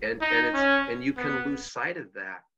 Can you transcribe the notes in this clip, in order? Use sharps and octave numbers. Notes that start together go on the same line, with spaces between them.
D#4
C#4
B3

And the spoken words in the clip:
And and it's and you can lose sight of that.